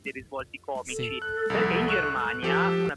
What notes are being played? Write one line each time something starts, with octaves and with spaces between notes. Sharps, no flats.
A4
F#6
C2 F2
C#6 F#6
F3 G4 A4